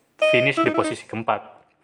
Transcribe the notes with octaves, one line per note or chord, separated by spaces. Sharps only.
D#5
E4
D#4
E4
D#4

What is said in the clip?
finish di posisi keempat.